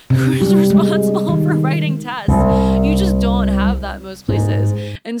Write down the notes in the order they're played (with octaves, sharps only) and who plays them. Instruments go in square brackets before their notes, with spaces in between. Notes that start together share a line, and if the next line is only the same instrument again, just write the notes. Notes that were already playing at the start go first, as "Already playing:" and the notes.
[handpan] C3
G3
G#3
D#3
[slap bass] C2
G#2